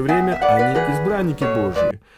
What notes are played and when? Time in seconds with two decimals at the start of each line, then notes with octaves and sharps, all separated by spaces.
0.08 B3 E5 G#5
0.32 E5
0.41 B3 D5 F#5
0.59 B4 D5
0.74 E3 G#4 B4
1.09 F#2
1.41 B2 A4 C#5
1.75 G#3 B4 D5